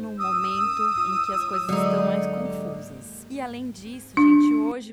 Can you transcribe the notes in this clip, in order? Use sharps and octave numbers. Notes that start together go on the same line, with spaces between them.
D#6 E6
D3 F#3 G#3 D#4
D4